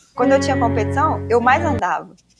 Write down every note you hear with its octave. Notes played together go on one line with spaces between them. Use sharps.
F#2 C#3 F#3 C#4
F#2 D#3 F#3 A3 D4